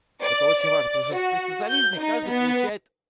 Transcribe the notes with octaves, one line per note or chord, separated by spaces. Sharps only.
D5
D5
F#4
G6
D#4
B3